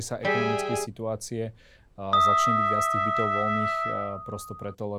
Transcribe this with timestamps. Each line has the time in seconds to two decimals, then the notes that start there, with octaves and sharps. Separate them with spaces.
0.25 G3 G#4 E5 G5 G#5
2.13 E5 D#6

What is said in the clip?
sa ekonomickej situácie začne byť viac tých bytov voľných prosto preto,